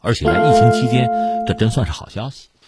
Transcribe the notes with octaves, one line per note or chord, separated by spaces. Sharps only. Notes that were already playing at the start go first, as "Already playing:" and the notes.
A3 F4 F5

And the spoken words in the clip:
而且在疫情期间，这真算是好消息。